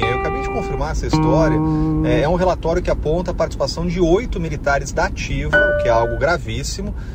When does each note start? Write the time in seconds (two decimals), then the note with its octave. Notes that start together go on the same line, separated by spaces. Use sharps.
0.02 G4
1.13 D#3
5.53 D5 F#6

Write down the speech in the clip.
Eu acabei de confirmar essa história. É, é um relatório que aponta a participação de oito militares da ativa, o que é algo gravíssimo